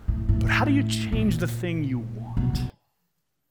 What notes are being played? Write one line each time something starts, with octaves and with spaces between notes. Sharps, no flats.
A2
A2
A#2
B2
B2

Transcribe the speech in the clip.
but how do you change the thing you want?